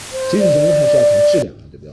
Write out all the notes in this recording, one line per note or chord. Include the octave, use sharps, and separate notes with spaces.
C5
D5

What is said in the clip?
其实人还是要看质量的，对不对？